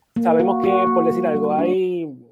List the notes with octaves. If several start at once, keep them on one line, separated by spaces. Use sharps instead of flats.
A#3
F#4
F#4
A#3
G3
G3
D4